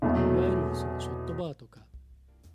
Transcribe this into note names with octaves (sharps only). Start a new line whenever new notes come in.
E2 B2 F#3 A3